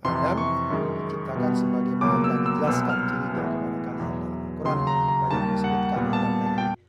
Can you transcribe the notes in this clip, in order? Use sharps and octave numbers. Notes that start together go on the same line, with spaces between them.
F2 C3 E3 C6
C#6
F#2 D#3 G#3
B2 G3 B3
C#2 B2 F#3 A#3 D6
E6
E6
C2 B2 F#3 B3 E6
F6
A2 E3 G#3 B3
E2 B2 F#3
D#2 C#3 F#3 C6
A#5
A#5
D#2 D#3 G3 A#3 A5
F#5
A#2 G3 B3
A5
A5
G5